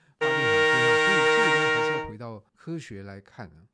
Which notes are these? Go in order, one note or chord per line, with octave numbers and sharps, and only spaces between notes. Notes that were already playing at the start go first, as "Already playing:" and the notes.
D#3 A#4